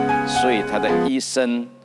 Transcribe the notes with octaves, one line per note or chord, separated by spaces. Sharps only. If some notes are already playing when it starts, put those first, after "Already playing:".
Already playing: C#3 G#3 B3 F#5
G#5
F#5
F3 G#3 B3